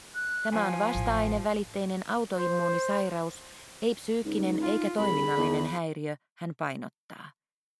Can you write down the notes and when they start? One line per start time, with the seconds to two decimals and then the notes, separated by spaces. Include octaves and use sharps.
0.15 F#6
0.51 F3 G#5
0.95 A1
2.37 C5
4.25 C#2 D#4
4.61 F4
4.98 C2 G#4 B5
5.38 E2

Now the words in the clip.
Tämä on vasta-ainevälitteinen autoimmuunisairaus, ei psyykkinen eikä toiminnallinen häiriö, hän painottaa.